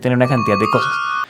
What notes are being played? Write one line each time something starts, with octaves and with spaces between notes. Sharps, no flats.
D6
C#6
D6
D#6
F6
F#6
F6